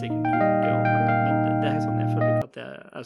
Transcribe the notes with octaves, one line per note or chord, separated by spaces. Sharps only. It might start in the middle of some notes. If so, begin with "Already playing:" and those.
Already playing: A#2 A#3 F5
D#4
G5
F5
G3 D#5
F5
A#2
G5
A#3
F5
D#4
G3
A#2
A#3 D#5